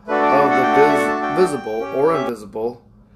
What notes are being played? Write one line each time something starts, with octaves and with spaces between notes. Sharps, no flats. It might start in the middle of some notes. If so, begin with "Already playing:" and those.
A3 D4 F#4 A4 B4
D5
F#5
G5
F#5
E5
F#5
A5
G5
C#4 G4
E5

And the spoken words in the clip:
of the vis- visible or invisible,